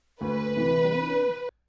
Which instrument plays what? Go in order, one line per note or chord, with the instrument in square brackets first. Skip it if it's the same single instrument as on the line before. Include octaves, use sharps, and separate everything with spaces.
[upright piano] D2 [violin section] B4
[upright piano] C3 E3